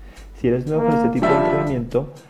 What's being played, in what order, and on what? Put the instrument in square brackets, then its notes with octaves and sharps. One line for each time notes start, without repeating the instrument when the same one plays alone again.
[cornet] A#3
[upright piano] F3 G3 E5 [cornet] D4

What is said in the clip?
Si eres nuevo con este tipo de entrenamiento,